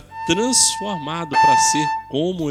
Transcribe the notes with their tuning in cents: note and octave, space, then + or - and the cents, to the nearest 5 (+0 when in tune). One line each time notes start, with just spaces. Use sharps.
A5 +35
A5 +15